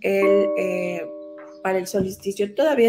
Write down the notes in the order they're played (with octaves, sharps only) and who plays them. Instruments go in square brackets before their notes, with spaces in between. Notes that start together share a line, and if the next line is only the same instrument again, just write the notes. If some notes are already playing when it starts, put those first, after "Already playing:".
[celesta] D#4 G4 D5 B5 C#6 C#7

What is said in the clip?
el... Eh, el solsticio. Todavía